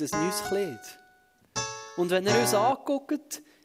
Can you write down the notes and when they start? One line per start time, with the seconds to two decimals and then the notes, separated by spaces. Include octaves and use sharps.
0.13 G#3
0.45 F#5
1.56 A4 C#5 A5
2.28 B2 B3 D4 F#5 G#5 C#6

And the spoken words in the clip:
ein neues Kleid. Und wenn er uns anguckt,